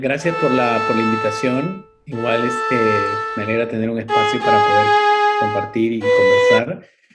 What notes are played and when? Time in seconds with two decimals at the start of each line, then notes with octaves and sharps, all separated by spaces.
0.24 A4
2.17 A4
4.10 G#4
4.42 G#4
6.03 B4